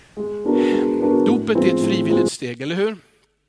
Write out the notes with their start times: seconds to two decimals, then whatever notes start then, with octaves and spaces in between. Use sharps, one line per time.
0.17 G#3
0.44 B3 D4 F#4 A#4
0.71 G#3
0.99 B3 D4 F#4 A#4
1.27 A2
1.55 F3 G#3 C4
1.82 A2
2.09 F3 G#3 C4